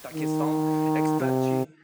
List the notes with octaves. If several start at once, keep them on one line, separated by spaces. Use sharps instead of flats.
D#3
C3